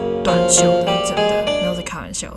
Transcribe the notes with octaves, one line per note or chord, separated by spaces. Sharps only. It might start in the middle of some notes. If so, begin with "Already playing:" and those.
Already playing: F#2 C#3 A#3
F3 F4
F3 F4
G3 G4
G#3 G#4
D4 D5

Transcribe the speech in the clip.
短袖的，真的没有在开玩笑。